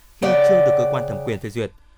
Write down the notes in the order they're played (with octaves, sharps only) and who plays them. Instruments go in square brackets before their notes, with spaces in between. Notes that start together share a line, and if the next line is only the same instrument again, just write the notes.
[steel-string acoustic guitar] C#3 D5 F#5 G5